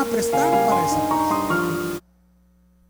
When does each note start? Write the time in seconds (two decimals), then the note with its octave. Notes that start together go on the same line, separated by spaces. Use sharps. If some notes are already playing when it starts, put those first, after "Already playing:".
Already playing: A#3
0.13 A#3
0.33 C#3 F5 G#5
0.53 G3 F5 G#5
0.72 G2 G#5 C6
0.91 D#4
1.11 D#4 A#5 C#6
1.30 G2 C6 D#6
1.50 F3 C#6 F6
1.70 F3